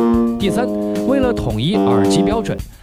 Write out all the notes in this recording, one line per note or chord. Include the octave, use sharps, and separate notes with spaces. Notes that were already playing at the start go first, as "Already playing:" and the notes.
Already playing: A#2
G#2
G2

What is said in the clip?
第三，为了统一耳机标准